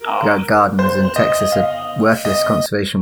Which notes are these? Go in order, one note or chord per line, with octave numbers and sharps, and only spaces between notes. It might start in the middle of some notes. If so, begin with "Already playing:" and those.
Already playing: A#4
C5
D#5
F5
D#5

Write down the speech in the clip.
Oh. gardens in Texas are worthless conservation